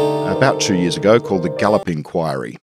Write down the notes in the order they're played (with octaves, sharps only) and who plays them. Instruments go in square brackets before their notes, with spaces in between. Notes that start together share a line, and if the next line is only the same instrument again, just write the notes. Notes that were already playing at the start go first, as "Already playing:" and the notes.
Already playing: [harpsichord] D3 A3 D#4 G4 [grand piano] D5
[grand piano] A#4
C5
A4
A#4
A#4
A#4
C5
C5
D5
[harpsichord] G3